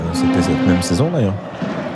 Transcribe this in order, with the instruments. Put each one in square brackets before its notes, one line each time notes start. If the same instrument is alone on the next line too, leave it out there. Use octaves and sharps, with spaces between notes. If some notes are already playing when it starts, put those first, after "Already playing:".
[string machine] C4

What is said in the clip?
c'était cette même saison d'ailleurs.